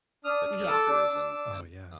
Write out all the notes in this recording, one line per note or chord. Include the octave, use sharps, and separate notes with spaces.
D4 D#6 F6
D4
A4 D6 E6
D4
D4
D4